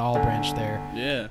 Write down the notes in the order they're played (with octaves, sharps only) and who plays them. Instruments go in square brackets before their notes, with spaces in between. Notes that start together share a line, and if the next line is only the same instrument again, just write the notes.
[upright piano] G1 [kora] D3 [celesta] G#5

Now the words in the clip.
olive branch there. Yeah.